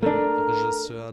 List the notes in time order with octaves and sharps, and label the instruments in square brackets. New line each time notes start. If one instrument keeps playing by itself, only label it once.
[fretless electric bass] A3 D4 [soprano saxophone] A#4